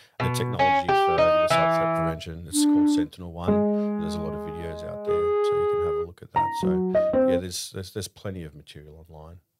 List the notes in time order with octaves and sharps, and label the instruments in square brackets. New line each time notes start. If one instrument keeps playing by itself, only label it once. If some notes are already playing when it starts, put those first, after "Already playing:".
[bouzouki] B2
C#4
G4
D#4
E3
[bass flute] D4
[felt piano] G#3
[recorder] G#4
[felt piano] A#5
F#3
D#5
C4